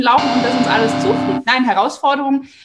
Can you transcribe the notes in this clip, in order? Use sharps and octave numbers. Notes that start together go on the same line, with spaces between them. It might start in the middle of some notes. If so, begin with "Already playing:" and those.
C4 D4 F5 G5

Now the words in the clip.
laufen und dass uns alles zufliegt. Nein, Herausforderungen